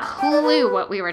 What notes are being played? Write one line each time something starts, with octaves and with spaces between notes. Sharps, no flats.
G5
D5
B4